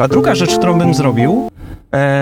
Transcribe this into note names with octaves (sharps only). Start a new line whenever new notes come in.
C3 A4
A3 F4
C3 G5
A3 F5
F4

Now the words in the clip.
A druga rzecz, którą bym zrobił,